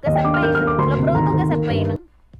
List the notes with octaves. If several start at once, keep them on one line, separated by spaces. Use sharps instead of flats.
D#2 D#5
G5
D4 D6
F6
A#3 G6
F6
A#3
D6
D2 C6
C3
D#3 A#5
D#3
A#3
G2